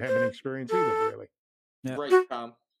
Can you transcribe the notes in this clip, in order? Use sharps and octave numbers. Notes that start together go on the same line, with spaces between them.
C5
A4
F#4